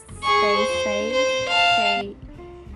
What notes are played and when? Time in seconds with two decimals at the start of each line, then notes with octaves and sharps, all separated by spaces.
0.23 G#4 C#6
0.56 C5
1.12 C5
1.48 F5 A5